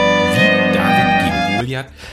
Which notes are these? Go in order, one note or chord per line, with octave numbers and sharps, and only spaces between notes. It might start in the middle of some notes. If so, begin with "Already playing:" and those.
Already playing: G2 F3 B3 D4 B4 D5
C5 D#5
D#5 G5
F5 G#5